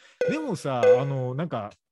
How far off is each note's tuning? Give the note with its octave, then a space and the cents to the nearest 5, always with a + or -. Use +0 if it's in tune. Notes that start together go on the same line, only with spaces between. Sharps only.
B4 -35
B4 +0